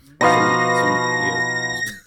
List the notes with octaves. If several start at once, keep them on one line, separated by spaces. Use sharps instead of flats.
B2 F3 D#4 B4 F5 A#6